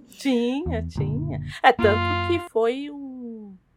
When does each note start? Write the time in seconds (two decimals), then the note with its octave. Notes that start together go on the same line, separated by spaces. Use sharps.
0.66 E2
0.96 F#1 A#2 D3
1.79 F#2 A#3 F4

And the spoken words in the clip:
Tinha, tinha. É tanto que foi um.